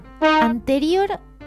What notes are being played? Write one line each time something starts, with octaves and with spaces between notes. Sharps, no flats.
D#4